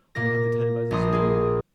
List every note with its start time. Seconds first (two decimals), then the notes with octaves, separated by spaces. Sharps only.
0.15 A#2 A#3 A#4 A#6
0.91 A#1 G3 A#5 C6 D#6
1.12 A#3 G#4